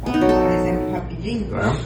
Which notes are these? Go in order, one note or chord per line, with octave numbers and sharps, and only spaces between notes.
B3
D#4
F#3
A4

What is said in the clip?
Posso dar um exemplo rapidinho